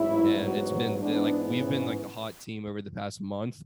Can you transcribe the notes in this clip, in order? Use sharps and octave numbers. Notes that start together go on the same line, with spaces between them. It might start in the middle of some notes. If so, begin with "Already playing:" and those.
Already playing: A1 G#2 F#3 B3 E4
F#4
G#2 E3 B3 D4
C#4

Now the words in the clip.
and it's been the like we've been like the hot team over the past month